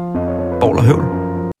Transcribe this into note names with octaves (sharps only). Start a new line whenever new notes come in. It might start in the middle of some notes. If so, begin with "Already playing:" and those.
Already playing: F3 F5
F2 D#5
C#5
F3 C#5
B4
F#2 A#4
B4
F3 A#4
A#4
F#2 A#4
F3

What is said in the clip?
Borg og Høvl?